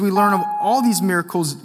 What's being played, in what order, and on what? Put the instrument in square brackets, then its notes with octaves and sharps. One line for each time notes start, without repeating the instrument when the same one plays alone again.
[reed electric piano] G#5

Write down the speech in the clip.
we learn of all these miracles.